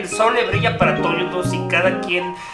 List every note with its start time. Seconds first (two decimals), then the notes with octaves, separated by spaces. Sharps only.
0.12 G#4
0.53 A2 C#3 E3
0.81 D#3 G#3 A#3 F#4 D#5
0.98 D4 G4 A#4
1.44 B2 F#3 C#4
1.85 G#3 C4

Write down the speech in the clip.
el sol le brilla para todos y cada quien